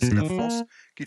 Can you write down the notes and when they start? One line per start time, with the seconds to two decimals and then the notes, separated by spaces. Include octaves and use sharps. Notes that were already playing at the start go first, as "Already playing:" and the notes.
0.02 B2
0.11 G#2
0.21 D#3
0.30 F#3
0.39 A#3